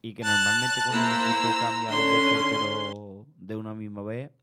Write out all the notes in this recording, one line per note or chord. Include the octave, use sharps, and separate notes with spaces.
A5 F#6
A#3 E4 C5 A#5 E6
D3 C#4 C6